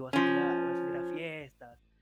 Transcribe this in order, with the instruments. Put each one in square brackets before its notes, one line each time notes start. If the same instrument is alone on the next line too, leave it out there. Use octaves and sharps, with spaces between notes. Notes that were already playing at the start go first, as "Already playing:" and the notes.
[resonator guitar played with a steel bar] F3 C#4